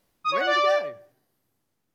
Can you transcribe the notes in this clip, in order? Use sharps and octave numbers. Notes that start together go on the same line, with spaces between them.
D#6
C#5
F#5
D5